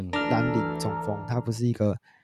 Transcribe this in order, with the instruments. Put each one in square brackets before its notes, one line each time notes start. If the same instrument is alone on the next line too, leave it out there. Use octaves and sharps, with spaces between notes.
[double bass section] D2 E3 [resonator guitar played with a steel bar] D4 [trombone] A4 [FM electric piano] A#5 F6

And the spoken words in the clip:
蓝领中锋，他不是一个。